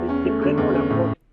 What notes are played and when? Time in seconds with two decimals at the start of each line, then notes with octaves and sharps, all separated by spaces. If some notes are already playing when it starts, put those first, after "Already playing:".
Already playing: E2
0.09 C#4
0.25 A3
0.42 D3
0.58 E2
0.74 C#4
0.90 A2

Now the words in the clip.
C'est vraiment l'approche.